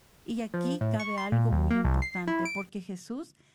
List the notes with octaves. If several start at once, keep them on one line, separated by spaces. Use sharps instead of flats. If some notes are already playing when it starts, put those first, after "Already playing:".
F3
A2
C#6
C6
A#2
D#2
A#3
C2
C7
E4
D7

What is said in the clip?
Y aquí cabe algo muy importante, porque Jesús